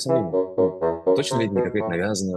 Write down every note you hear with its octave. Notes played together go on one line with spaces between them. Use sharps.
E3
F#2
F#2
E2
F#2
C3
B2
A2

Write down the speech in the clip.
сомнения, ну, а точно ли это не какая-то навязанная